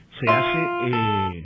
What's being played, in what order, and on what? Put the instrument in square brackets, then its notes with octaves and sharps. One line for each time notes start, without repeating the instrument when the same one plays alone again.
[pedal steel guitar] F4 [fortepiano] E5 C6
[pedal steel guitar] A4